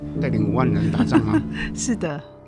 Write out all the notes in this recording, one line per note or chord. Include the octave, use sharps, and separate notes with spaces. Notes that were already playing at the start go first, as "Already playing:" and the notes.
Already playing: D2
C#3 E3 G#3
D2
C#3 E3 G#3
D2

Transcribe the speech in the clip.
带领五万人打仗吗？是的，